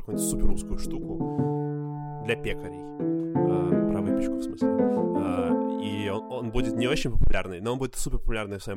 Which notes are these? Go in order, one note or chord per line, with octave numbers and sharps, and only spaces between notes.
E3 G#3
E3
E3
D3
D3
E3
D3 F3
E3 G#3
C4 E4
A3 C4
G#3 B3
F3 A3
D4
C4
B3
A3 C4
C4 E4
C4 E4